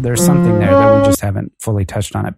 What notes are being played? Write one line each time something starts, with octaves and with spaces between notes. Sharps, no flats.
F3
C#4